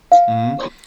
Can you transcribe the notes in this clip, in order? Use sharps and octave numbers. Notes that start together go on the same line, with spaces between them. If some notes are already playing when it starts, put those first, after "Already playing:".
F5